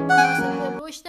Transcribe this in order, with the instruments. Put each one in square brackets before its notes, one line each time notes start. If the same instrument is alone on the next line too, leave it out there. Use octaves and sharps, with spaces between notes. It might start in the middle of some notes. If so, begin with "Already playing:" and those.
Already playing: [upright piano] E3 G#3 C#4
[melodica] F#5
G#5
G5
[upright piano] F#3 A#3 C#4